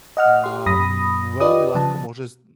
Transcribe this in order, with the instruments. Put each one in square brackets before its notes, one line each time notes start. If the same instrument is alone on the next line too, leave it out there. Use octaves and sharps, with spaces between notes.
[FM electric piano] D#5 F#5 F6
G4 C6
F#2 B5 D#6 A#6
F4 G4 B4 D5 D#5 D#6
C#3 F3 A5